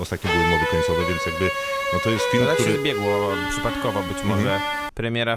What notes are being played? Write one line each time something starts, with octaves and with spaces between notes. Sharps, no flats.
A4
B4
C#5
C#5
B4
G#4
G#4
D4
C#4
D4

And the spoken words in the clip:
ostatnio były mowy końcowe, więc jakby, no to jest film, No tak który... się zbiegło przypadkowo być Mhm. może premiera